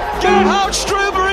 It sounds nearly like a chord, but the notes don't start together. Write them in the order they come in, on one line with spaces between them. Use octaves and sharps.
F#4 G#3 G4